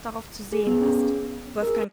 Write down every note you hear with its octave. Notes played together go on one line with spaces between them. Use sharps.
G#4
B3
C#4
A#4
G#4